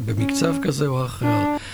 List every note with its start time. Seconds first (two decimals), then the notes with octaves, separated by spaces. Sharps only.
0.19 C#4
1.23 D4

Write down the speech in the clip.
במקצב כזה או אחר,